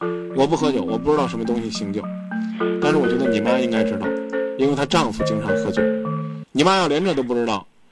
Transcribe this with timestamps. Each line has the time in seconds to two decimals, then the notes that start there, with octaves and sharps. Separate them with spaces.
0.01 F3 F4 A4
0.30 F3
0.60 C4
0.88 F3
1.16 F3
1.45 A3
1.75 F#3
2.03 F#3
2.31 A3
2.60 F#3 F4 A4
2.82 F4 A4
2.90 F#3
3.04 F#4 A#4
3.18 A3
3.25 A#4 C#5
3.46 A3 C5 D#5
3.76 A3 A#4 C#5
4.04 C#4 A4 C5
4.33 C#4 A4 C5
4.62 D#3
4.91 A3
5.19 D#3 C5 D#5
5.48 A3 A#4 C#5
5.77 A3 A4 C5
6.05 D#3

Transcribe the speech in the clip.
我不喝酒，我不知道什么东西醒酒，但是我觉得你妈应该知道，因为她丈夫经常喝醉。你妈要连这都不知道，